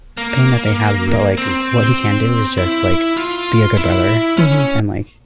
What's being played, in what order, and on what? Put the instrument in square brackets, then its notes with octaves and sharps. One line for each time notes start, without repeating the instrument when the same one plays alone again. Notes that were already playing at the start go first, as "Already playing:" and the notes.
[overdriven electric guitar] A#3
C4
E4
F4
E4
C#4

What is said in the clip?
pain that they have mm-hmm. but like what he can do is just like be a good brother mm-hmm. and like